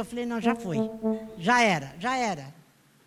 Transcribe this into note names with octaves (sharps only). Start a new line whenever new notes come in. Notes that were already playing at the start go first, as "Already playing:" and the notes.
A#3
A3
A3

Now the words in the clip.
Eu falei: Não, já foi. Já era, já era.